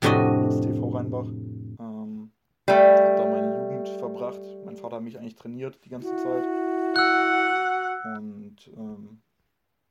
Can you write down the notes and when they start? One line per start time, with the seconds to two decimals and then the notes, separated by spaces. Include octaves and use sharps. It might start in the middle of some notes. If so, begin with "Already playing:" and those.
0.02 F2 A2 C3 D4 F#4 D#5
2.68 G3 A3
6.02 E4 F#4
6.96 F#5 E6 F#6